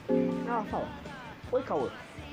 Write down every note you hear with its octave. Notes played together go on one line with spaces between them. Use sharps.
F3 B3 C#4 F#4 G#4 C5